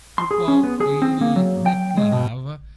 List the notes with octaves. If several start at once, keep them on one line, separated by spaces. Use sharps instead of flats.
C6
G#4
C#4
B3
G#4
C4
A#3
F#3
G5
G#3
B2